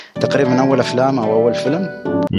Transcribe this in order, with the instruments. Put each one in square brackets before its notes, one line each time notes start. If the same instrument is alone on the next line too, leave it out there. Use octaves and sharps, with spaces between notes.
[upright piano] E1 [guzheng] D5
[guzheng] F3 E4
A3
G3 E5
B3 B4
[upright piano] G#1 F3 C#4 [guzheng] D4